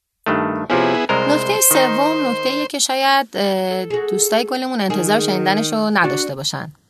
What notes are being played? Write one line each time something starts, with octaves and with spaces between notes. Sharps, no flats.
G2 D#3 A3
C3 F3 B3 C#4 E4 G#4
C2 G#3 A#4 C5
D#3 D#4
A4
F#4 G#4
D#3 G#4
D4 F#4